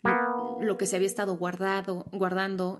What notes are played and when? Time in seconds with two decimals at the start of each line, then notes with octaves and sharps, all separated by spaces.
0.05 A#3 B3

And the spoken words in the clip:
lo que se había estado guardado, guardando